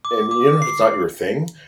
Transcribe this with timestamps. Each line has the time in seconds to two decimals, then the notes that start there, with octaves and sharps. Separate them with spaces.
0.05 D6
0.31 D6
0.62 C7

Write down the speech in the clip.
I mean, even if it's not your thing,